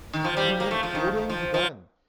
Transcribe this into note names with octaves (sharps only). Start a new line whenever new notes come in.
D#3
F3
G3
A#3
A3
F3
D#3
F3
F3